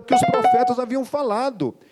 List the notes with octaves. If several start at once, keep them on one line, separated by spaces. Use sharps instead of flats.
F#5
F5
A4
F#5